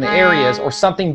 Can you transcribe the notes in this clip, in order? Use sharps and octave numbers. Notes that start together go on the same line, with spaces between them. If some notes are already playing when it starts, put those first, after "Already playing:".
G#3 G#4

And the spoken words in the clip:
the areas or something